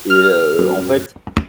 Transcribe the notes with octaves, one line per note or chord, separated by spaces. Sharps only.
F6
F#2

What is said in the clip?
Et en fait,